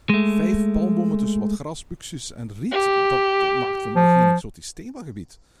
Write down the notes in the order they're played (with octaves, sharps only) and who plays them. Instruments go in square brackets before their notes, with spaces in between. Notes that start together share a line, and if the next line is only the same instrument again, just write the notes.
[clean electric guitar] G#3 A3
[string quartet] G4
[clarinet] F3